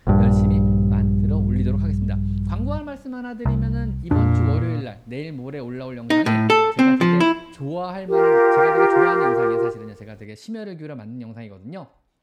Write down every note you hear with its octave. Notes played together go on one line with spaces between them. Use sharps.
A#1 G2
C2
F2 A#2 D4
D#4
A2
A4
C4
F3
E4
F4 G4 A#4